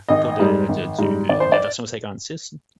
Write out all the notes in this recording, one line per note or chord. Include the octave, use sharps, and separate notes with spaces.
G#1 D#5
G#2 G3
G#1
G#2 G3
G#1 D5
C5
D5